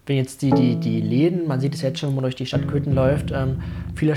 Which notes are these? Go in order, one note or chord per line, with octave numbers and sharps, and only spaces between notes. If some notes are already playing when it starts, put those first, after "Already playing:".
E3 C#4 A4
F#1 C#3 E3 C#4
C2 F2 A#2 E3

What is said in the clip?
wenn jetzt die, die, die Läden, man sieht es jetzt schon, wenn man durch die Stadt Köthen läuft, ähm, viele